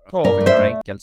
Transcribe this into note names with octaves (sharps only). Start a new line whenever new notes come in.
G2 A#4 D5
A3
C5 E5
A3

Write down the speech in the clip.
För Ja. förklara enkelt.